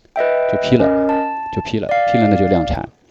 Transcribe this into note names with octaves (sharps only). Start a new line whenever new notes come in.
B4 D#5 E5 G5
C#4 A#4 D#5
A5
D5 F5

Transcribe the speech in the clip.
就批了，就批了，批了那就量产。